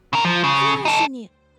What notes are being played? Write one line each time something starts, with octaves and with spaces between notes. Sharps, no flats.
C#3 A#4
F3
C#3
D#4 A4